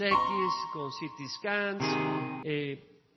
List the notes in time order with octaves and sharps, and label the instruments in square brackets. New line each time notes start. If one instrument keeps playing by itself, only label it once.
[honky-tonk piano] A#5 C6 C#6
[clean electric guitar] C3 D#3 G#4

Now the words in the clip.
X, con CT scans, eh,